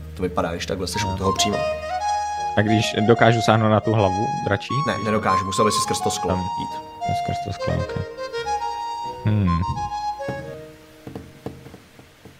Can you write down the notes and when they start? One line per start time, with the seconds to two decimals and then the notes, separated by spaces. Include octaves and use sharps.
0.94 A#5
1.23 C6
1.37 F5
1.51 D#5
1.80 D#5
1.90 F#5
2.00 G#5
2.67 F5
2.82 D#5
2.96 F5
3.06 F#5
3.15 F5
3.82 D#5
3.97 G#5
4.69 C#6
5.28 C6
5.56 C6
5.66 C#6
5.75 C6
5.85 G#5
6.00 F#5
6.14 G#5
6.28 A#5
7.00 F5
7.59 C5
7.69 D#5
7.78 C5
7.87 A#4
8.16 C5
8.31 A#4
8.45 G#5
8.60 A#5
9.47 C6
9.61 A#5
9.75 G#5
9.90 G#5
10.19 C#5